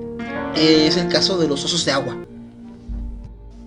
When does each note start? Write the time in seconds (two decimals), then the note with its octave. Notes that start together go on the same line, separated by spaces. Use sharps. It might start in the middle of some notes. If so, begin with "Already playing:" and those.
0.19 A#3
0.27 C#4
0.35 D3 D4
0.55 E3 E4
0.73 F3 F4
0.92 F3 F4
1.87 F3 F4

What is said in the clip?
es el caso de los osos de agua